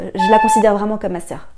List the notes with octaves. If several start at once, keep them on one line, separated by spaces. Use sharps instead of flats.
A5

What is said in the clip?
je la considère vraiment comme ma sœur.